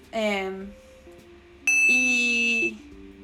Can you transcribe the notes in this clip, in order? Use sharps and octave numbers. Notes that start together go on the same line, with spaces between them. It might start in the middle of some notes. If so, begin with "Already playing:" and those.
E7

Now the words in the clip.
Em, y,